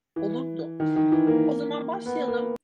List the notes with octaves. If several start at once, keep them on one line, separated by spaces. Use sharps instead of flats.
E3
D#3
D#3
E3
A#3
B3
A#3